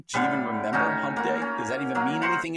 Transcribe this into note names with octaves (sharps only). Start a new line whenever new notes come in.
A2 D3 G3 B4
A2 C#4 D#4 F#4
A#3 F#4
C#4
F#3 A#3
F#4 C5 F#5